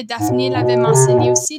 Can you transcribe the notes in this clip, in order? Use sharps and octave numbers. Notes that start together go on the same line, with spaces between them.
G#2
B2
G#2
B2
D3
C3
B2
G#2
B2